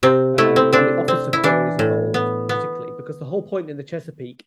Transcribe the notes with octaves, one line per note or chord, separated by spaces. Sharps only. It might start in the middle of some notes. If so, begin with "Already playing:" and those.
C3 C4
A3 E4
C4
C4 D4
C4
E4
E3 D4
A2
B3
B3